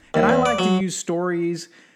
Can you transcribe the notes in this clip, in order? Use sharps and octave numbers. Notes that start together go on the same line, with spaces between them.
D#2
E2
D5
F#3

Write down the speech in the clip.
And I like to use stories